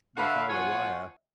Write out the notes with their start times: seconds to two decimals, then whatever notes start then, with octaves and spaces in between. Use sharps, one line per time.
0.17 D3 F#4 B4 E5 F5
0.49 B2 F3 C#5 F#5 G#5